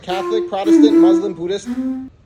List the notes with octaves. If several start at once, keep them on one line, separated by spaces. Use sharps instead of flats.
F4
E4
D4
E4
B3
C4